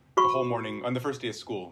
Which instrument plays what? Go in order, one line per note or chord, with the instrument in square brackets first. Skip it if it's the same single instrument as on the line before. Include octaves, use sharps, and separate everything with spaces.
[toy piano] F#4 B5 C#6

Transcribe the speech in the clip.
the whole morning on the first day of school.